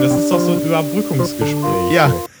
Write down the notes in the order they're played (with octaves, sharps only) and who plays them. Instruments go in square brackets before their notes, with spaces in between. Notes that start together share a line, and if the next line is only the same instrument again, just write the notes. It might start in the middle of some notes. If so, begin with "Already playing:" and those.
Already playing: [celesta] D4 G4 D5
[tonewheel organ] C3 C4
F3 F4
F3 F4
D3 D4
[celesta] F4 A#4 F5 C6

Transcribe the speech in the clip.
Das ist doch so ein Überbrückungsgespräch. Ja, so.